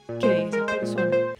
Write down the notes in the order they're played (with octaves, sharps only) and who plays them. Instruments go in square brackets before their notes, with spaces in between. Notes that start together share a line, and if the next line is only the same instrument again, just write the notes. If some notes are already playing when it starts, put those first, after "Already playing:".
[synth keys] A#2
G#3 C5
G#3
G#3 A#4
G#3 C5
A#2
A#2 C5
A#2 C5